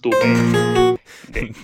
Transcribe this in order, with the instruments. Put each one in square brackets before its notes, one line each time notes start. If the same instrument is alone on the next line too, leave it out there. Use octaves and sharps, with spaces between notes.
[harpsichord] C5
[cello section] A#2 F3 A#3 [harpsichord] A#4
[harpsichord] G#4
F#4